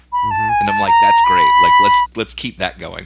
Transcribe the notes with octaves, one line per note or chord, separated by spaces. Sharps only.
B5
A5
G#5
A5
A#5
B5